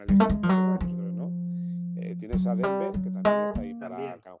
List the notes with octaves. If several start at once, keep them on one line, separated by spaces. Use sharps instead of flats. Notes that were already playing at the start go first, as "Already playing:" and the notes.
G3
A3
G#3
F3
F#3
F3
F#3
G3
F#3
G#3
A#3